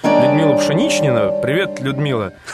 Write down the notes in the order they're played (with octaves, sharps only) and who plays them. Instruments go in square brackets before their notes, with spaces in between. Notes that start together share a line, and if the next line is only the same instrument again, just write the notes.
[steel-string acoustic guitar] D#3 G3 G#3 D4 C#5 D5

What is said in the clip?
Людмила Пшеничнина, привет, Людмила,